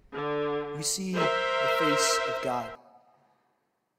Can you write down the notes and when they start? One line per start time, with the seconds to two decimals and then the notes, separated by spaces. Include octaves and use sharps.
0.13 D3
1.15 A#4 C5 E5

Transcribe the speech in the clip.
we see the face of God.